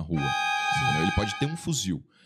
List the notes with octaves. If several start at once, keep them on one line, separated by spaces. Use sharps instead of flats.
G5 G#5 D#6 G6